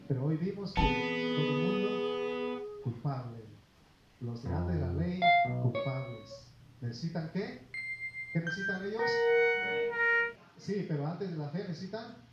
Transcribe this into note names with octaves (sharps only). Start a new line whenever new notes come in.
E3 B3 C4 G#4 A5
F2
F5
B1
C#5
C7
G6
A#4 F#5
A#4